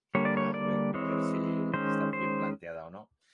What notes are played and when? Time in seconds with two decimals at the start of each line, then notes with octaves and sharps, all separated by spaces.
0.15 D3 G3 A#3 C#5
0.25 D5
0.37 C#5
0.54 D5
0.94 E3 G#3 C4 C#5
1.73 D#3 G#3 C#4 C5
2.13 C5